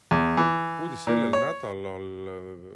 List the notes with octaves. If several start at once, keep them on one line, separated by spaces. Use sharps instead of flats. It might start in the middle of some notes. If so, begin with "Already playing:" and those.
E2
E3
A#2
C#5